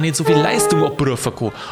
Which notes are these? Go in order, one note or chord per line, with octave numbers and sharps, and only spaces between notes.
D#2 D#3 G#3 A4
G#4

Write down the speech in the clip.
nicht so viel Leistung abrufen kann.